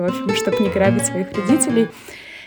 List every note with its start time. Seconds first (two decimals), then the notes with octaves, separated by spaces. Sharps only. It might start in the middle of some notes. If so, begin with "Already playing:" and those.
0.08 C4
0.29 A4
0.52 B4
0.65 F2
0.84 A#2
0.99 C#4
1.34 F3
1.49 C4
1.69 E3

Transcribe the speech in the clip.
в общем, чтобы не грабить своих родителей.